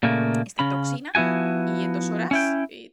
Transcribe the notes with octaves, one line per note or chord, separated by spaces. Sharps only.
A#2 C#3 A3 A#3
C#3 C#4 B5
F3 B3 E4 F#4 G#5
C#4 E4 G5